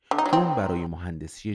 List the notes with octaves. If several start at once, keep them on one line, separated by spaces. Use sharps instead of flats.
D3
D#4
F#3
C4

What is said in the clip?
که اون برای مهندسی